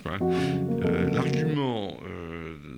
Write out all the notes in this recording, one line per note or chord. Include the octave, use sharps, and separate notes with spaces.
F2 F#4
C#3
F#3
A#3
F2 A4
C#3
F#3
A#3